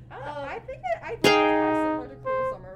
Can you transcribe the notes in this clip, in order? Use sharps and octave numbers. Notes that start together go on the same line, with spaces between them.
D#4 G#4 F5 G5
C5